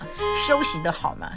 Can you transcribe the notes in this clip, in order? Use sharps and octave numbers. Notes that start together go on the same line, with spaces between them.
G#4 C6